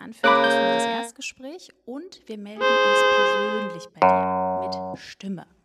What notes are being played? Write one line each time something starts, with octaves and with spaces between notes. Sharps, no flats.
C#3 A#3 B5 D6 F#6
G6
G#4 C5
F#2